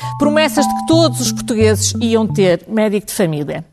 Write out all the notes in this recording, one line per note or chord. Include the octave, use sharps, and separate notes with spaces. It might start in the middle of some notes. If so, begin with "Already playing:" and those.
Already playing: B2 A5 C#6
A3
A3 G5 B5
B2
A3
G2
A3
D3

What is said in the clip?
Promessas de que todos os portugueses iam ter médico de família.